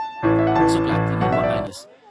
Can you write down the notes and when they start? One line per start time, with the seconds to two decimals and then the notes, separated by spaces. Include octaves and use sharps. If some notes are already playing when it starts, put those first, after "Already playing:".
Already playing: A5
0.22 A1 A2 E3
0.39 E5
0.47 F#5
0.55 A1 A2 E3 A5
0.88 A1 A2 E3
1.21 B1 B2 F#5
1.32 E5
1.44 D5